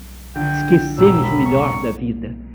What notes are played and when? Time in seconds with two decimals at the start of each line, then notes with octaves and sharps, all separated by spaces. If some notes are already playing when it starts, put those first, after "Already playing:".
0.36 D3 G5
0.98 E1 E6
1.23 B5
1.45 C#6